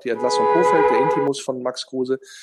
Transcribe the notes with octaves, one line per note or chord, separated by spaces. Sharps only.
G#4 B4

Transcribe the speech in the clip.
die Entlassung Kofeld, der Intimus von Max Kruse.